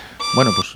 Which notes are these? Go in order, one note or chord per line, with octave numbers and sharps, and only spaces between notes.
D6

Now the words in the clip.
Bueno, pues